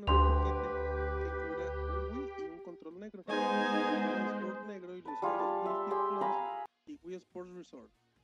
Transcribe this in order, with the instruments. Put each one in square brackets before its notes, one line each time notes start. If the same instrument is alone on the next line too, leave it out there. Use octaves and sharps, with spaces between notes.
[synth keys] D2 [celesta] D4 C6 F7 [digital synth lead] G4 [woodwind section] B4
[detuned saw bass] G#3 [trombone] B3 [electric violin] D#4 G#5 [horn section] G#4 C5
[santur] B4 A5
G3 F4 G#4 F5
A5
E5 C6
G4 G#4 G5 C6
F5 G#5 A#5 B5